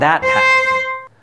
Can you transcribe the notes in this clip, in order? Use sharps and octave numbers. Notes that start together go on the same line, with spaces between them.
C5